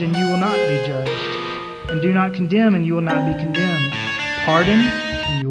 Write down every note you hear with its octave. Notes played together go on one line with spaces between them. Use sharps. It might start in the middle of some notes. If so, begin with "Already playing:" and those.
F#5
G#4 C5
B2 F3 G4 A#4 D#5
B4
D#3 C4 D4 C5 D5
C#5
A2
C#5
D4
F#4
D3
D#4
A#5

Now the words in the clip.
and you will not be judged. And do not condemn, and you will not be condemned. Pardon, and you